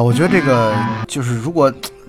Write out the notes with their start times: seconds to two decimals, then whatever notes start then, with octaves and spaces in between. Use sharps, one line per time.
0.11 B3
0.27 D3
0.53 B5
0.70 A#2
0.87 A2